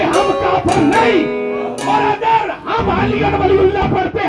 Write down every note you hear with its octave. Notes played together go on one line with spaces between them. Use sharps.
F4 G4 C#5
C3 A3
G#3 B3
C#3 G#4
B1 F2 B2 G3
C#2 A#2 B3
E1 D3
A#1 D#2 A2 C3